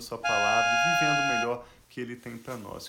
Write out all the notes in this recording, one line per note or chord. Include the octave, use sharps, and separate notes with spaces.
F5 G#5